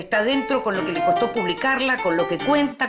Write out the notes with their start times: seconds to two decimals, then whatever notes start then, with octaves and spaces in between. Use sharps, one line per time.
0.13 A#4 A#5
0.33 A4 A5
0.74 C3 F3 A3 A#3 D#4 A#4
0.95 F4 F5
1.16 G4 G5
1.36 A4 A5
1.57 A#4 A#5
1.98 A4 A5
2.19 G4 G5
2.39 D3 G3 D4 G4 G5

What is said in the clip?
está dentro, con lo que le costó publicarla, con lo que cuenta,